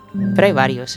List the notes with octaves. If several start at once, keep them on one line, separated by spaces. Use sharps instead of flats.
A#2 F3 G3